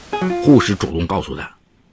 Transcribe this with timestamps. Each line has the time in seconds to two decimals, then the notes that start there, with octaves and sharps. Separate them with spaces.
0.13 G#4
0.21 F#3
0.30 F4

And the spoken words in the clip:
护士主动告诉他，